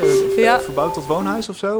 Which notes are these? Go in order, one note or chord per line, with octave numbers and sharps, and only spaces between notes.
G4
C5
A5
D4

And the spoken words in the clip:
eh, Ja. verbouwd tot woonhuis of zo?